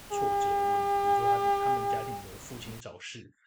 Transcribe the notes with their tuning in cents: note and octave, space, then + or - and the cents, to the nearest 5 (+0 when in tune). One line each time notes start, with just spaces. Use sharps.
G4 +40